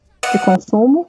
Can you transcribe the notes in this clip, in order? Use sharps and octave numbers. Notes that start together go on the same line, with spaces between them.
F#5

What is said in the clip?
de consumo.